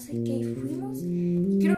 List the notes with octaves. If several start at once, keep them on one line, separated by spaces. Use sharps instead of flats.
A#2
C3
F3
G3